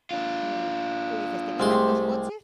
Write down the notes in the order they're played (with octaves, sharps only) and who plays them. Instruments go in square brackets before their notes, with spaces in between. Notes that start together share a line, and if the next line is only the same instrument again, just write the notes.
[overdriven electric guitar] D4 F4
[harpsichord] C2 G#3 C6 [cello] A3 [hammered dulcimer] G4 C5 D#5